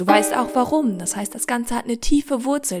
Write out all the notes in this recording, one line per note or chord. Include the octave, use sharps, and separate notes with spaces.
D4 D#4 G4 G#4